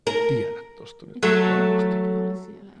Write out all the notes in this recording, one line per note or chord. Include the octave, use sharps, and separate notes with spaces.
A#4
F#3 A3